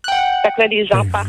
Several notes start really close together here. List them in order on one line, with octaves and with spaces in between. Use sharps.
F#6 G5 F#5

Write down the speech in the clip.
Fait que là, les gens ben, partent.